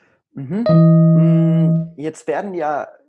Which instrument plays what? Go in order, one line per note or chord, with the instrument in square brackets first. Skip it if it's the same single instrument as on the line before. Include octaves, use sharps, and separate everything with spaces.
[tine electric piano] E3 D#5